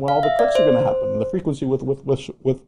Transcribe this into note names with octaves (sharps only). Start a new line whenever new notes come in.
F5
E5
D5
C5